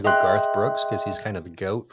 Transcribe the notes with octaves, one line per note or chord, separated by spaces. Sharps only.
G#4 D#5 E5 G5 C6 F#6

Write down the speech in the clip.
to go Garth Brooks because he's kind of the goat